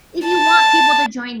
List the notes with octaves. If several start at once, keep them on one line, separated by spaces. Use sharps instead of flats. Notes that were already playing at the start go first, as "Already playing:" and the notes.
A5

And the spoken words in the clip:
if you want people to join